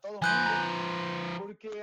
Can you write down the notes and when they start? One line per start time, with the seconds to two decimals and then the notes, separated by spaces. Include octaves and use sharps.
0.22 F3 B4 G#5 F#6 G6
0.46 A#5